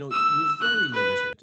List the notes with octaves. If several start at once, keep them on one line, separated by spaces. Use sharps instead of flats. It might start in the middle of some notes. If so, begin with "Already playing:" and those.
E6
F#6
B4